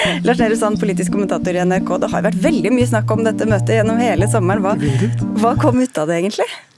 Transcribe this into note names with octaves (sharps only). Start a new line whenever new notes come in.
F3
A#3 D4
F3
A#3 D4
F3
A#3 D4
F3
A#3 D4
A#2
G3 A#3 D4
A#2
G3 A#3 D4
A#2
G3 A#3 D4
A#2
G3 A#3 D4
A#2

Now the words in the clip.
Lars Nehru Sand, politisk kommentator i NRK. Det har vært veldig mye snakk om dette møtet gjennom hele sommeren. Hva, hva kom ut av det, egentlig?